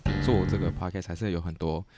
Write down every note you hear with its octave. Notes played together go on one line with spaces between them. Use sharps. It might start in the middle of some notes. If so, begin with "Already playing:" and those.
F#1 D2 G2